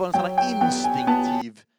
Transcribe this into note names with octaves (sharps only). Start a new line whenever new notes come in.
F#3 G5
G5
B3 G5
G#5
B3 A5